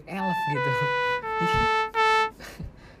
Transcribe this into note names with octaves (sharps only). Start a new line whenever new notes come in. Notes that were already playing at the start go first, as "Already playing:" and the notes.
A5
B4
A4
A4